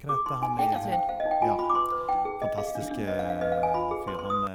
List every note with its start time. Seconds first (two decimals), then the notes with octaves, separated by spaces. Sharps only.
0.09 G#4 D6
0.26 D#4 C6
0.42 D#4 G#5
0.59 G#4 G5
0.76 D#4 F5
0.92 C5 G5
1.09 C5 F5
1.20 D#5
1.25 D#4
1.31 G5
1.42 F4 G#5
1.59 F4 B5
1.70 D6
1.75 B4 C6
1.92 B4
2.09 D#4 G5
2.25 G#4
2.42 G#4 D#5
2.58 G#4 F5
2.75 D4
2.91 D4
3.08 B4 D#5
3.19 F5
3.24 D4
3.30 F5
3.41 B4 D#5
3.52 F5
3.58 B4
3.63 G#5
3.74 F4 B5
3.91 G#4
4.07 B4 C6
4.19 C6
4.24 B4
4.30 D#6